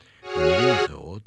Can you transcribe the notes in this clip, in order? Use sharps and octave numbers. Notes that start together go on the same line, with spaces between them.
F#4 G#4 C#5 F#5 D#6 F6